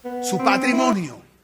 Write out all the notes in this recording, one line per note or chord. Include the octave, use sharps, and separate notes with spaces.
B3
C4
E4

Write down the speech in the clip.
Su patrimonio.